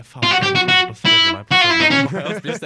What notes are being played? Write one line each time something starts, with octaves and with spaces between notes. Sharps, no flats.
F4
F#4
G4
F#4
F#4
E4
F#4
F4
E4
D#4
C#4